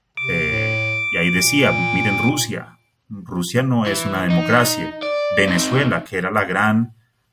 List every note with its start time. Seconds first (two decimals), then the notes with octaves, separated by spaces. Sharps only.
0.17 C3 D6
0.51 A2
1.29 A#2
3.87 E3
4.30 D#4
5.03 D5
5.48 C4 D#4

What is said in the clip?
Eh, y ahí decía, miren Rusia, Rusia no es una democracia. Venezuela, que era la gran